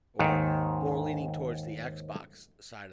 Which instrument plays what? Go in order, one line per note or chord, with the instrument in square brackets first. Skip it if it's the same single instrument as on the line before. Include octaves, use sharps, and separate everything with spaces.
[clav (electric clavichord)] D#2 G#2 D#3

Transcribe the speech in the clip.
or more leaning towards the Xbox side